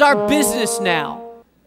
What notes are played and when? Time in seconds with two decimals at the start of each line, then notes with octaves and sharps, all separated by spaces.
0.10 G#3
0.40 A#3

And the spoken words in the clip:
our business now.